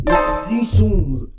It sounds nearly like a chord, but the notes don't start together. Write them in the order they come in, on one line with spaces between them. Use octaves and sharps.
D5 C5 A4 D#4